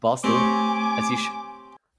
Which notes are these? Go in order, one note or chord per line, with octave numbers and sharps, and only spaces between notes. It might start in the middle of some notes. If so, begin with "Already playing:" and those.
A3 C4 G4 C#5 G#5 D6